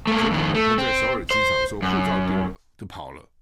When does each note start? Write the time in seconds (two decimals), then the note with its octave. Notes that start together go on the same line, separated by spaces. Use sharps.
0.07 A3 A#3
0.31 F2 D#3
0.55 A3
0.78 C4
1.31 C5
1.82 F#2